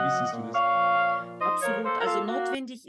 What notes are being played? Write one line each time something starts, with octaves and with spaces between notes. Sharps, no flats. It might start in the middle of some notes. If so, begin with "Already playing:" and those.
Already playing: D#5 F#5
A#3
A#2
A#2 C#5 F5
F3
A#2
F3
D#4 C5 D#5
F3 A#4 C#5
A#3 A4 C5
A#4
A#3 F4 A4
A#3 F#4